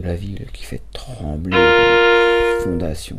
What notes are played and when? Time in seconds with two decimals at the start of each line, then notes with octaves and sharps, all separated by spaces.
1.52 F4 A#4